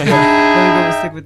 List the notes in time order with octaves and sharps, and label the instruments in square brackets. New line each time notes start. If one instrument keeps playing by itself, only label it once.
[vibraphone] D4 A5 B5 [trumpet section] D#4 E5 G5 [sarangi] G#4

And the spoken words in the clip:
Yeah. then we go we stick with